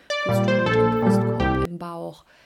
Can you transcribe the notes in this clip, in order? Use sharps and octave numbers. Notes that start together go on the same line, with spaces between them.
D5
A#2 G3
C5
A#1 A4
A#2 G3
C2 G4